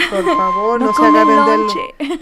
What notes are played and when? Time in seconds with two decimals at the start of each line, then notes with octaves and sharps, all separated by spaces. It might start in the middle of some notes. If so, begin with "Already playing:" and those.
0.25 C6
0.86 C6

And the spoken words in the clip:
Por favor, no, se agarren del... lonche.